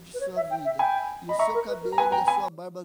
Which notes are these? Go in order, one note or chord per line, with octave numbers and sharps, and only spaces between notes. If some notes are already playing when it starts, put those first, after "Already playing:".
B4
C#5
E5
G5
E5
G5 G#5 B5
D#5 B5
E5 A#5 C#6
A#4
B4
A#4
A#5
B4 G#5 B5
G5 A#5
G#5 B5